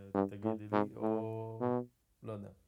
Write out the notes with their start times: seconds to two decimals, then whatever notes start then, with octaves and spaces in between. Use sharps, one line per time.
0.14 G2
0.43 A2
0.72 G#2
1.01 A2
1.61 B2